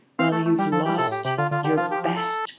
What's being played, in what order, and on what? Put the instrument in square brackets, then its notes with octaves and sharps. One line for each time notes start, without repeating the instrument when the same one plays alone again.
[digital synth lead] C4 [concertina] F5
[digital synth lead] A3 [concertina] A4
[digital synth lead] A3
[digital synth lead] G3 [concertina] G4
[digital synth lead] F3 [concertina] A4
[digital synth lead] G3 [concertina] G4
[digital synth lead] C3 [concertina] A4
[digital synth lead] A2
[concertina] G4
[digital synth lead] C3 [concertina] G4
[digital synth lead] D3 [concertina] F4
[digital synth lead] D3 [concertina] F4
[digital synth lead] D3 [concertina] G4
[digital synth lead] F3 [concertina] F4
[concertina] G4
G4
A4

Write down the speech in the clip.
while you've lost your best